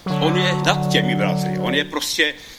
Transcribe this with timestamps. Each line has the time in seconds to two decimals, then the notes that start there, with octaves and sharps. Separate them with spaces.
0.06 D3 F#3